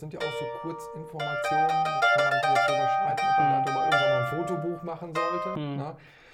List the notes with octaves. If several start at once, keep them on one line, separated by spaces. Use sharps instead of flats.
A#4 D5
D5 F5
D#5 G5
D#5 G5
D#5 G5
D5 F5
D5 F5
F5 A5
D#5 G5
D5 F5
D#5 G5
D#5 G5
D#5 G5
D5 F5
C5 D#5